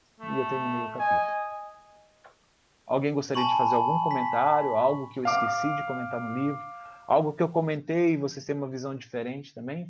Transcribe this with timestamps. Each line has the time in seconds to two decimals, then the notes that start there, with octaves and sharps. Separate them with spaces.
0.20 A3
0.99 D#5 G#5
3.35 G#5 A5 B5 C#6 F#7
4.11 B6
5.25 F5 D6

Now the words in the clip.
e eu terminei o capítulo. Alguém gostaria de fazer algum comentário, algo que eu esqueci de comentar no livro, algo que eu comentei e vocês têm uma visão diferente também?